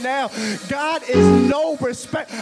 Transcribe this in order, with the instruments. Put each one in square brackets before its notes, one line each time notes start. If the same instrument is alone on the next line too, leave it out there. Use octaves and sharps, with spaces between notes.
[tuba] F#2 [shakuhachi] G#4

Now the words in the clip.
now. God is no respect.